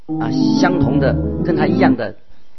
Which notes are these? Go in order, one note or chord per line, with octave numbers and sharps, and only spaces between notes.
D#3
C3
A3
C#4
C#3
D#2
E3
G#3
F#3
A2
C4